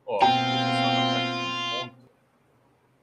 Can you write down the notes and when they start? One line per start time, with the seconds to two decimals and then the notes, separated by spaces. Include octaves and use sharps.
0.22 B2 A#3 C4 F4 G5